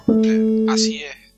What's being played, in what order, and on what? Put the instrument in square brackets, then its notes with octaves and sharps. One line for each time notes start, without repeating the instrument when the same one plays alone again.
[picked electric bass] A3